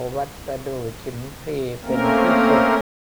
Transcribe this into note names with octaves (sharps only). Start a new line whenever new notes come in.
A3 A#3 C4 C#4 A#4